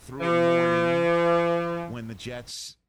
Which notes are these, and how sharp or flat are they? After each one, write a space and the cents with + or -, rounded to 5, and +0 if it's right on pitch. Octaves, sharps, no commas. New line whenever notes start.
F3 -45